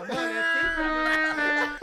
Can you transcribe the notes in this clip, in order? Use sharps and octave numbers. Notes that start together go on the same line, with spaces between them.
E4
D#4
D4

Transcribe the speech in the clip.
Mano, é sempre a mesma coisa.